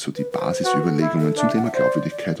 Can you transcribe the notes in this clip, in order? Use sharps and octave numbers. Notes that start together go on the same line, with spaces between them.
B4
B4
C5
F#4 B4
A4
E4
A4
D4 E5
F#5
E5
C5 D5
D5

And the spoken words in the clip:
so die Basisüberlegungen zum Thema Glaubwürdigkeit